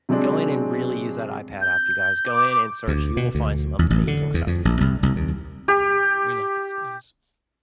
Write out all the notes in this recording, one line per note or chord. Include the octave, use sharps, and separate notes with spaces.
C3 F#3 G#3 C4 D4
G6
D6
D2
B2
D2
E2
A1
D3
E2
F2
A#1
C2
C2
D#2
G4